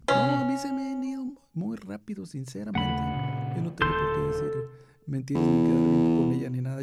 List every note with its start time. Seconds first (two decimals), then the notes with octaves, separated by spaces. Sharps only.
0.08 C#4
2.75 D#2 C#3 A3 F#5 B5
3.14 A#2 C#3
3.82 D#1 D3 A4 C6 G6
5.35 E2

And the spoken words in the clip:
No, a mí se me han ido muy rápido, sinceramente. Yo no tengo por qué decir mentiras ni quedar bien con ella ni nada.